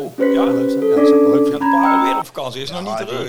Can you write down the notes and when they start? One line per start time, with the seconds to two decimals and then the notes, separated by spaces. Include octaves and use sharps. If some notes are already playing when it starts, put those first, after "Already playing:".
0.18 C#4 G4 B4 C5 F#6 B6
0.82 A4
0.96 C#4 D4 A4 D5 D6 B6
1.61 C#4 A#5 B5 G#6
1.83 D#5 G5 A#5 E6 F6 C#7